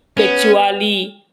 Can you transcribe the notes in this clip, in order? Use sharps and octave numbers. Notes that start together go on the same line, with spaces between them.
B3 C#4